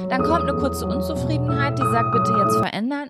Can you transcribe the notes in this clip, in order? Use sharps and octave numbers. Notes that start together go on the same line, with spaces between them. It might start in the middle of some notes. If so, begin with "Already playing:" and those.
Already playing: F#3
E2 D#6
E2
F#3
B2
A2 E6
A2 D#6
F#3 D#6
D#6
A2